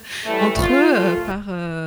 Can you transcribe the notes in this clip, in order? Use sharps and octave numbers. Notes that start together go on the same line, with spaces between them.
A2 E3 G3 A3
F4
A#2 F3 A3 F4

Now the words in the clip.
entre eux par,